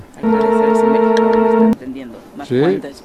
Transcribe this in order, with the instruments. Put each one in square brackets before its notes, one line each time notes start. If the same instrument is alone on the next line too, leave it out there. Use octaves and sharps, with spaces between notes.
[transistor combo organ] A3 A#4